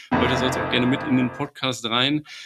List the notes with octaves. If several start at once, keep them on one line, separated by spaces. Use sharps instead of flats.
F#1 B1 F2 C3